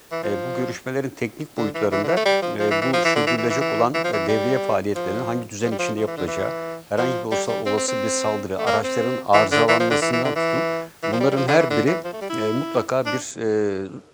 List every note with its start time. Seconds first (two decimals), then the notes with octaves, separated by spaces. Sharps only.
0.12 E3
0.23 F3
1.58 D3
1.75 E3
1.92 E3
2.04 D3
2.08 E3
2.17 A3
2.26 G3
2.42 F3
2.59 F3
2.71 E3
2.82 E3
2.93 F3
3.04 E3
3.15 D3
3.27 E3
3.38 E3
3.50 E3
3.61 E3
3.94 E3
4.04 F3
4.14 E3
4.28 G3
4.95 F3
5.64 F3
5.71 G3
5.79 F3
5.97 F3
6.07 E3
6.17 D3
6.28 E3
6.98 F3
7.32 G3
7.48 G3
7.66 C4
7.77 C4
7.88 C4
8.58 A3
8.67 A#3
8.84 C4
9.34 E3
9.52 D3
9.69 E3
9.80 F3
9.91 D3
10.02 E3
10.13 E3
10.25 D3
10.36 E3
11.03 E3
11.13 F3
11.20 G3
11.32 G3
11.37 F3
11.48 D3
11.59 E3
11.70 D3
11.87 E3
12.04 F3
12.13 A3
12.21 G3
12.30 E4
13.06 D4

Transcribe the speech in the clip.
E, bu görüşmelerin teknik boyutlarında e, bu sürdürülecek olan e, devriye faaliyetlerinin hangi düzen içinde yapılacağı, herhangi bir olası bir saldırı, araçların arızalanmasından tutun, bunların her biri e, mutlaka bir e,